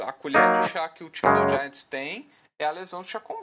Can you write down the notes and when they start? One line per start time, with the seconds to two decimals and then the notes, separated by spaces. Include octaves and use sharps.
0.35 F#3 A#3 D#4
1.24 F#2 C#3 G#3